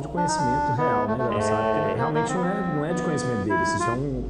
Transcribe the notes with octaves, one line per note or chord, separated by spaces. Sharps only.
D4
D#4
D4
B3
A3
A3
G#3
A3
A#3
A#3
C4
B3
C4
B3
E4
F4